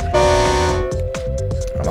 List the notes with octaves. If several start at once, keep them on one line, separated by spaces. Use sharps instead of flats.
B3 C4 D4 F#4 D5 A#5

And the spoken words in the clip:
うん。